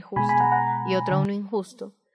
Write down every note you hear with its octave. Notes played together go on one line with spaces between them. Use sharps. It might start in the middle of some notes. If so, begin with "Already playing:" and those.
B2 G#3 G#5 B5
G#5 B5
F#5 A#5
F#5 A#5
D3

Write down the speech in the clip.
justo y otro a uno injusto,